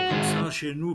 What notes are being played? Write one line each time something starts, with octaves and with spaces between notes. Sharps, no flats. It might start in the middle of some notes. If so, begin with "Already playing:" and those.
Already playing: F#4
D#3 G#3